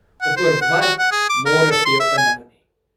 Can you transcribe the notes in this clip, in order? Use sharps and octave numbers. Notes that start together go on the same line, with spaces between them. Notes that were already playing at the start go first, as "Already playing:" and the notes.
F#5
C5
F#5
F#4
F#5
G#4
D6
A#4
A4
C6
E5
G#5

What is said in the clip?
of oor wat môre vir jou inhou